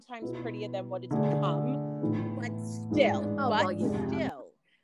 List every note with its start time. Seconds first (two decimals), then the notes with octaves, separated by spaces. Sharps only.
0.22 B2 B3 E4
1.11 D3 A3 D4 G#4
2.01 A2 E3 B3
2.90 G#2 E3 G#3 D4
3.80 F2 C3 G#3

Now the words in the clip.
times prettier than what it's become, but still, Oh, but well, yeah. still,